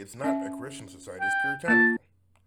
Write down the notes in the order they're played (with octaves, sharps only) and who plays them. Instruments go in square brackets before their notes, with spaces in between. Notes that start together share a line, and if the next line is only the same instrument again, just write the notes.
[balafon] C#4 E5
[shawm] G5
[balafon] A#3 F4 [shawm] A5